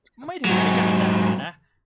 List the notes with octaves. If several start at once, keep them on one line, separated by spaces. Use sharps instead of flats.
G#2 F#3